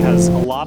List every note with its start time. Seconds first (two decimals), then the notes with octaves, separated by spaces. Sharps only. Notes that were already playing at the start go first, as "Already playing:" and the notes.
Already playing: A2 F3